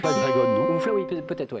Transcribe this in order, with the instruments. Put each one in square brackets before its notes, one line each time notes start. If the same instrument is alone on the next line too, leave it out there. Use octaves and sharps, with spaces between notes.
[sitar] C4